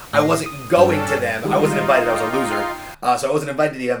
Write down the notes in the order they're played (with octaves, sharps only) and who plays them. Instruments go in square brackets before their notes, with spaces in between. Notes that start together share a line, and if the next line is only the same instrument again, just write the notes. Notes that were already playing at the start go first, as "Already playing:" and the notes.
[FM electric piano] A2 A#6 C7
D#6
[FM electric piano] G2 G5 [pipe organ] C#4 D4 A4
[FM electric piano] D#3 G3 G#3 [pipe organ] D#4 F4
[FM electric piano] G5 D6
G5 C7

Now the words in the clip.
I wasn't going to them. I wasn't invited. I was a loser, uh, so I wasn't invited to the event.